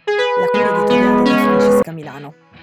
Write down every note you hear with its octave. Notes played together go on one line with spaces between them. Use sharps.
G#4
B4
G#3
B3
C#4